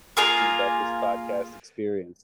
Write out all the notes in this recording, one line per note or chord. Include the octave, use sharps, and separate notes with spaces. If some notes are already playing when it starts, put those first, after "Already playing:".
A#3 F4 G#4 A#4